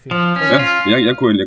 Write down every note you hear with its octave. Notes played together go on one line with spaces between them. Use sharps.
F3
C#4
F4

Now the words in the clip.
film. Frygtelig. Ja, jeg, jeg kunne egentlig